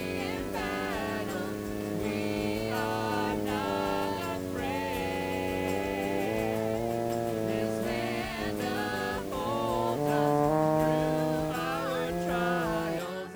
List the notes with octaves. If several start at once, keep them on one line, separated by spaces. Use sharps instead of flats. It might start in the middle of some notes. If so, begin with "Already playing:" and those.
Already playing: F#2
G2
G#2
A2
G#2
G2
F#2
G2
A2
A#2
A2
A#2
G#2
G2
A#2
D3
D#3
E3
F3
E3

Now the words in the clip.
in battle. We are not afraid. His hand upholds us through our trials.